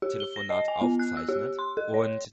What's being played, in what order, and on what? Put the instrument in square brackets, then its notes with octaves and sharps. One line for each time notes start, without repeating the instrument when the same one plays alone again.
[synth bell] G4
G7
A#6
D#5
G#5
B3
F#6
E6
G4
C6
A4
C#5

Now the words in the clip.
Telefonat aufzeichnet. Und